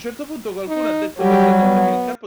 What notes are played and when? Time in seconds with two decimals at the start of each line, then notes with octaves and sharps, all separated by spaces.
0.68 D#4
1.19 F#3 G3 G4
1.63 B3